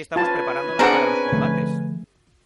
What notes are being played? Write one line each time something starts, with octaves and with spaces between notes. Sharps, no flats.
C#4 F4 B4 G#5 A5
B3 C4 D4 G#4 A#4 F#5
D3 F3 A3